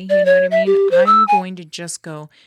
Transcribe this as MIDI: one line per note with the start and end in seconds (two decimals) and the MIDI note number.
0.10 0.25 74
0.25 0.46 73
0.51 0.63 76
0.66 0.90 67
0.91 1.04 72
1.06 1.24 88
1.28 1.36 80